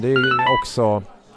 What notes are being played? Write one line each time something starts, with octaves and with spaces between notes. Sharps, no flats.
F6
F#6
E6
A5
B5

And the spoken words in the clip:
det är också